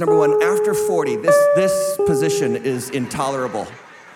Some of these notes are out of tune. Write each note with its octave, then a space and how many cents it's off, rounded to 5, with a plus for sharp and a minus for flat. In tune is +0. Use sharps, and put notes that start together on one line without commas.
G#4 +30
D5 -25
G#4 -45